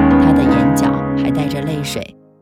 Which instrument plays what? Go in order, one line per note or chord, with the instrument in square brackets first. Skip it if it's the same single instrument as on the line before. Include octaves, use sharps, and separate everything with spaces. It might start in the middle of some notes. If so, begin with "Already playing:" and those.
Already playing: [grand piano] D#2 D#3 G#3 [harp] C#4
[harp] B3
[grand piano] C#3 G#3 D#4
[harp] C#4